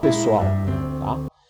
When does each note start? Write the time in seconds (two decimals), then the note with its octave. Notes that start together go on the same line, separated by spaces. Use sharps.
0.03 A#2 G#3 E4
0.40 G2 E5
0.67 D2 C4